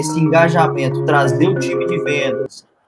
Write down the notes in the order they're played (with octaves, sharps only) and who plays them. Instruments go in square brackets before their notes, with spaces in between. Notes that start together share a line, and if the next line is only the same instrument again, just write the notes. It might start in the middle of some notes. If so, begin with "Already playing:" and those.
Already playing: [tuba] D#3 [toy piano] A#5
[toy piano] A#4
[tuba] C#3 [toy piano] G#4
[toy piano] F4
G#4
F4
F4
F4
D#5
F4
[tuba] C3 [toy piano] C5
[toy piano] G#4
G#4
C5
G#4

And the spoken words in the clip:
Esse engajamento, trazer o time de vendas